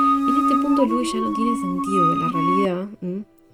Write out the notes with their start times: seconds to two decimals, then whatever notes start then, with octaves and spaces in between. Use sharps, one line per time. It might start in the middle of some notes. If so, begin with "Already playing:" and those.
Already playing: C#4 D#6
0.64 A5
0.77 B5
0.88 E4 C#6
0.99 E4
1.13 F#4
1.24 D#4
1.36 C#4
1.76 C#6
1.85 D#6
2.24 B3
2.33 C#4 C#6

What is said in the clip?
En este punto Louis ya no tiene sentido de la realidad